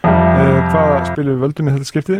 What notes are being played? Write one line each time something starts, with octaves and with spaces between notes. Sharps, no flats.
F2 C3 G3